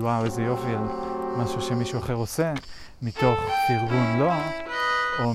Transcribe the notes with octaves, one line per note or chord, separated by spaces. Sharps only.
F#3 A3 C4 F#4 G4
A4
G5
C#4 E4
E4
B4 D#5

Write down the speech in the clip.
וואו איזה יופי על משהו שמישהו אחר עושה מתוך פרגון לא, או